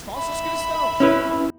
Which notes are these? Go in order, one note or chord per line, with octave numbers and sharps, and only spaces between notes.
E5 B5
C#4 E4 B4